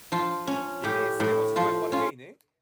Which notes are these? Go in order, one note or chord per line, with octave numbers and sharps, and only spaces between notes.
F3 F4
C#4
A2 G4
A2
F3 F4
C#4 F4